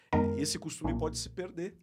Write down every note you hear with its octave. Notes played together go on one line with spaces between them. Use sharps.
F#2 D#3 G#3 B3 A#4
B1 A#2 A#3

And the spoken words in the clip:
esse costume pode se perder.